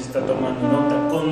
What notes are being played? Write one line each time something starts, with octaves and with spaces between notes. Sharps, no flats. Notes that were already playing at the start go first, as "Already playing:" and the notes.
G#1
D4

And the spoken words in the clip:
está tomando nota con